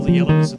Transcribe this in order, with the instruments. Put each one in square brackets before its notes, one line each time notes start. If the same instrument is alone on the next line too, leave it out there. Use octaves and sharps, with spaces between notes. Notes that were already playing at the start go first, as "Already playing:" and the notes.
Already playing: [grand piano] C#3 G3 A#3 C#4
[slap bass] F3
D#3